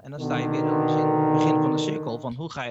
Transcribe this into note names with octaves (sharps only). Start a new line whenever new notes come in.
B2 D3 D#3